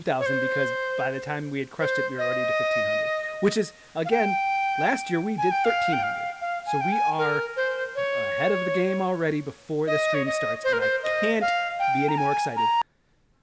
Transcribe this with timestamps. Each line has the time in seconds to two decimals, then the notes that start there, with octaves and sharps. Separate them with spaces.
0.20 C#5
0.26 C5
1.79 C5
2.18 D#5
4.05 F5
4.11 G5
5.38 G#5
5.51 G5
5.65 F5
5.93 G5
6.03 F5
6.41 F5
6.66 G#5
6.81 G5
6.92 G#5
7.18 A#4
7.56 C5
7.95 C#5
9.87 D#5
10.14 C#5
10.26 D#5
10.64 C5
10.73 A#4
10.81 C5
11.03 D#5
11.41 F5
11.79 G5
12.09 A#5
12.18 G#5
12.57 A#5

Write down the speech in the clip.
thousand because by the time we had crushed it, we were already to fifteen hundred. Which is again, last year we did thirteen hundred, so we are ahead of the game already before the stream starts, and I can't be any more excited.